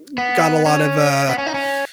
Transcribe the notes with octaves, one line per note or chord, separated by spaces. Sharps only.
B3
C#4
B3
C#4
D#4
C#4